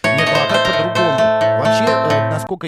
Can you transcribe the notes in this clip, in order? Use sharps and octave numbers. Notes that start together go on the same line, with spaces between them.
A2 C#5
D#5
A2 C#5
C5
A3 C5
A#4
A2
A3 C5
A3
A2
A3
C4
A2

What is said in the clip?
Нет, ну а как по-другому? Вообще, э, насколько